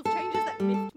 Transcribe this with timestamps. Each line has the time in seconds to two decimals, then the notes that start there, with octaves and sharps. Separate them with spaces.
0.05 A4
0.34 A4
0.60 G3
0.74 A4